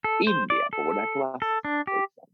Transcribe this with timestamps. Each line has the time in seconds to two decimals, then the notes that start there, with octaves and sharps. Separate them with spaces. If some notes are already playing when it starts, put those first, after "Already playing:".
0.04 A4
0.27 C5
0.50 D5
0.73 A4
1.42 A4
1.65 D4
1.87 G4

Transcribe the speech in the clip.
indier på vår klass. Liksom.